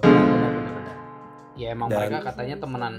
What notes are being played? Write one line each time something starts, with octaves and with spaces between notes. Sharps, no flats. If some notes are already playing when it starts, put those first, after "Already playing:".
B2 D3 F3 G#3